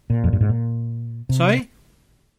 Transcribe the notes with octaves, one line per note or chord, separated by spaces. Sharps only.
A#2
F2
G2
G#2
A#2
C3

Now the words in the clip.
Sorry.